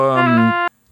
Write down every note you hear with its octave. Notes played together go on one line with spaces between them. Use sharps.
F4
E4
F4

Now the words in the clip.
um,